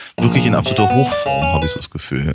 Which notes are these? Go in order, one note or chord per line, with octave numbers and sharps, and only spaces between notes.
A#1
A#1
C3
F#4
B3
D5
C#3
C#4
B4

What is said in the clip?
wirklich in absoluter Hochform, habe ich so das Gefühl.